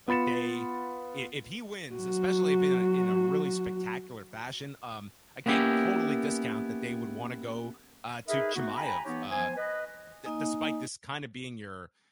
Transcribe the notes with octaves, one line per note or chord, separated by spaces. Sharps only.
B3 F4 B5 A6 C#7 E7
F#3 F#4
A#3 B3 C#4 E4 G4
D#4 G#4 A#4 B4 D#5 E5
A3 B3 D#4 F#4
G5 G#5 A#5 B5
E3 B3 D#4 G4 C#5
F3 B3 C5 G#5
B4 D#5
A#3 D#4 D#5 G#5